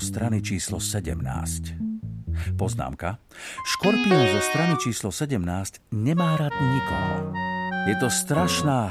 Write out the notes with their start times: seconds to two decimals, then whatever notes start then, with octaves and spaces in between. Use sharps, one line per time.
0.02 G2
0.20 G#2
0.69 G#2
1.07 E2
1.21 C2
1.34 E2
1.80 A3
2.03 A1
2.27 E2
2.46 F#2
2.62 A#2
3.57 C6
3.84 B3 G#4
4.11 D#4 F#4 C#5
4.55 D6
6.17 C#5
6.51 F#1 D#2 A#4
6.88 F#2 D#3
7.34 F#3 A#5
7.71 G5
8.34 F2 B3 C#5